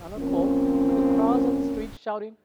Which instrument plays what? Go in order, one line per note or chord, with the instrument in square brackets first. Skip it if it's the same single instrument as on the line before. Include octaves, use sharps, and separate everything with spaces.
[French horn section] F3 A#3 C4 C#4